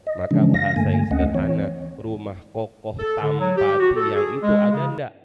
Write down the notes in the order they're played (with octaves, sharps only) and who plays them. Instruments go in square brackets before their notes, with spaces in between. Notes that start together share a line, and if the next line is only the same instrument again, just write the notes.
[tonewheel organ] D#5
C#3 E3 F3 G#3 C#4 D4
F5 A#6
G2 D3 A3 A#3 G#5
D2 A3 C4 C#4 D#5 F#5
E3 C4 C#5
[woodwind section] A4
D3
F#3
G4
F#4
A4
G#4
G#3
C#3